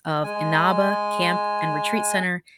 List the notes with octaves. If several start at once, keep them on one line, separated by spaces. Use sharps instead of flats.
G#3 G#5